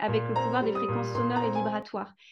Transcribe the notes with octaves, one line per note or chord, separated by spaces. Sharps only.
A#2
C4 A#5
G3
D#6
A#2
A#2 C6
A#5
C4
G#5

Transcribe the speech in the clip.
avec le pouvoir des fréquences sonores et vibratoires,